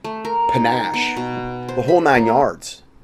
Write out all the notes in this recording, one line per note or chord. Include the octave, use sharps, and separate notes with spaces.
A3
A#4
D#4
B3
B2
C5
B5
A#3